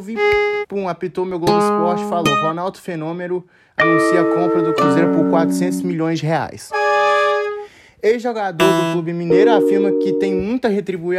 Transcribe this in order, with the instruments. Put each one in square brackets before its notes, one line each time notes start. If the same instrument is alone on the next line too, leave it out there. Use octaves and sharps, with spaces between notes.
[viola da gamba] G#4
[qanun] G#3
D#5
[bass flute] E4 [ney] A4 [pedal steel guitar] D#5 D6
[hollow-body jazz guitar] F#3 D5 [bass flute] C#4
[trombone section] G#4 [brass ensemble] D5 [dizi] G#5
[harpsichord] E3
[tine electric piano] D4 F#4 A#4